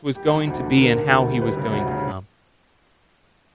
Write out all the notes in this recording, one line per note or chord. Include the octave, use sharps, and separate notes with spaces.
G3 G4
D3
D2
D3
D3 A#4
D3
D2
G3
G3 B4
C#3
D2
C#3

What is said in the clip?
was going to be, and how he was going to come.